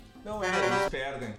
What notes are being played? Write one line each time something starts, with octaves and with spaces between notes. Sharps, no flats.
F#3
G3
F#3
G3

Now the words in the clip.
Não é, eles perdem.